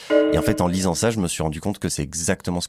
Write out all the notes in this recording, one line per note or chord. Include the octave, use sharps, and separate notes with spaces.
D#4 A4 D5 D#5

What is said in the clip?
Et en fait, en lisant ça, je me suis rendu compte que c'est exactement ce